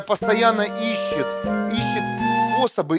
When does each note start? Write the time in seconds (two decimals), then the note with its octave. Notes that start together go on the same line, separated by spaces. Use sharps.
0.22 G3 A#4 F5
0.67 D5
1.12 A#4
1.44 G#3 C5 F5
1.78 B2 G#5
2.20 A#3 A5